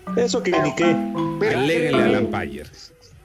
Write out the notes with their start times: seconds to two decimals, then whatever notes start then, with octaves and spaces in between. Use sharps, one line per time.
0.07 F#3
0.53 E5 F#5 G5 C6
0.82 G#3 B3 E4
1.15 D#3 E4 B5
1.93 G#3 A3 D#4 F4 G#4 E5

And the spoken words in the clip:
Eso que Pero- ni qué. Pero Aléguenle a créeme, Lampayer.